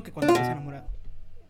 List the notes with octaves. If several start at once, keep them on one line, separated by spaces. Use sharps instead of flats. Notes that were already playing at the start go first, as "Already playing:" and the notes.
D4
F4
B2